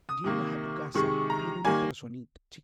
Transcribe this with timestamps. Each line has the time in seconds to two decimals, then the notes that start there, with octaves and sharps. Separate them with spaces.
0.09 D#6
0.24 C3 D#3 A#3
0.94 C3 D#3 G#3 C#6
1.30 A#5
1.64 D#3 G3 A#3 G#5